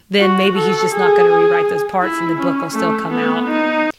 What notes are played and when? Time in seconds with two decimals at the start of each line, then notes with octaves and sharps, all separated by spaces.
0.20 F#4
0.56 A4
0.93 G#4
2.02 E4
2.38 C#4
2.73 A3
3.10 B3
3.47 D#4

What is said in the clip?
then maybe he's just not going to rewrite those parts, and the book will still come out.